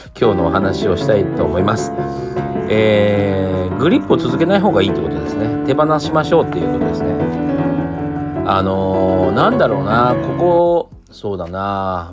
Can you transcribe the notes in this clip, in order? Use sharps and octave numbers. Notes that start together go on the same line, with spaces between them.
E3 G4
E3 C#4
G3
D2
E3 A3
C#3
E3
B3
B2 A3
C#2
C#2
C#2
B2
C#2
F#2 A3
F#2
F#2
D3
D3
F#2
G2
G2
E3
G2
E3
E3
D2 A3
D3
D4
D2
D4
D3
D3
D3
E2
D3
D3
D3 B3
E2 A3
D3 A3
E2 B3
D3 D4
C#4
E2
C#4
E2
D3
D3
F#2 E4
F#2
D3
F#2 E4
D3 E4
G4
D3 B4
D2 C#5
C#3
D2
E3 C#5
C#3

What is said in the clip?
今日のお話をしたいと思います。えー、グリップを続けない方がいいってことですね。手放しましょうっていうことですね。あのー、なんだろうな。ここそうだな。